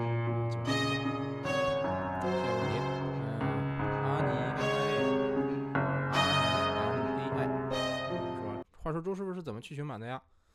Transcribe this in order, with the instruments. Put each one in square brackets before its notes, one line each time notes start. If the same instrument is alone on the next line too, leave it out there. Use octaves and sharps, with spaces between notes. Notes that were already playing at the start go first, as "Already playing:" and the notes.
Already playing: [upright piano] A#2
A#2
[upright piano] C#3 [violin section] D#5
[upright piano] C#3
[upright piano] G#1 [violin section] C#5
[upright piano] F#2
[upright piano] F#3 [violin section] C5
[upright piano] C#2
C#2
C#2
G#2
G#1
[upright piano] G#3 [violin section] C#5
[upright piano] C3
C#3
F#1
[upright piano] F#2 [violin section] D#5
[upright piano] G#3
C3
C2
[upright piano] C4 [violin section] D#5
[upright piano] F3